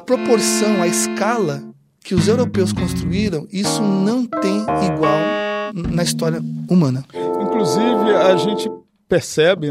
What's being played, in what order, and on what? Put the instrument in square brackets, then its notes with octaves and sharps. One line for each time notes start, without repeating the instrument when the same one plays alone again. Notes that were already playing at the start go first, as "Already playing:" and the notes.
[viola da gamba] A3 F4
[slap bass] G#2 E3 F#3 G3
G#2
B1 F2 F#3
[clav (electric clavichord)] D#3 A#3 C#4
[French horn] D#4 [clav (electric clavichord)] C5 E5
[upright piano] D#2 [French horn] D#4
[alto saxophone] G#3 [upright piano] C#6
[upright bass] D#3 A#3
[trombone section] C2 F2 A4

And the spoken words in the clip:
proporção, a escala que os europeus construíram, isso não tem igual na história humana. Inclusive, a gente percebe